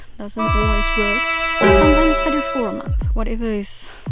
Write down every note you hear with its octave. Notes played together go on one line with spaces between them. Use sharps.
E4 D6
F#2 G#3 G4 C#5